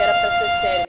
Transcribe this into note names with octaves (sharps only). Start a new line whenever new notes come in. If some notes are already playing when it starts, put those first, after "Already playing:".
Already playing: F5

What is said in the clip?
era pra ser sério,